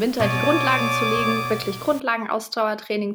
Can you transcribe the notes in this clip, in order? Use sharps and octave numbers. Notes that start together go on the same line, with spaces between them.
B2 C#5 D5 D6 D#6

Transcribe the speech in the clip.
Winter die Grundlagen zu legen, wirklich Grundlagen-Ausdauertraining